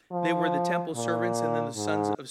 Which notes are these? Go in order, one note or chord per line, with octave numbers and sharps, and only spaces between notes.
F3
A#2
G#2